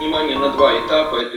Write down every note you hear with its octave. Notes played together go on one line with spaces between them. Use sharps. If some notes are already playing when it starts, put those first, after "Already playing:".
Already playing: A#5
A#5
C#6
C6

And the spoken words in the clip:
внимание на два этапа. Это